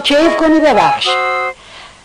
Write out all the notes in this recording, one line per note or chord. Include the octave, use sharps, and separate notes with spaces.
E4 G#4 D#5 C#6
D#5
G#5 E6
F#4 C5 D#6 E6